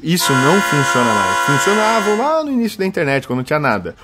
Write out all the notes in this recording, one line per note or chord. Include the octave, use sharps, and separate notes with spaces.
C#4 F4 B4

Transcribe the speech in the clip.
Isso não funciona mais. Funcionavam lá no início da internet, quando não tinha nada.